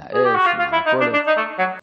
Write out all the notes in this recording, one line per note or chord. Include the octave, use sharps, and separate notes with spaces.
G#4
G4
F#4
F4
F4
E4
D#4
D4
D4
D#4
A3
F#3